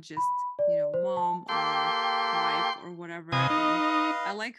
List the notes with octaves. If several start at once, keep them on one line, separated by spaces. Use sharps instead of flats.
B5
D5
C5
A5
A#3 G4 A4 G5 C6
C3 B4 D#5 F5 G#5 D#6
D#4